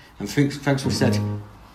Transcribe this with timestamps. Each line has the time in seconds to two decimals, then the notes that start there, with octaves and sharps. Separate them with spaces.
0.84 F#2
0.89 G2
0.94 E2
1.00 G#2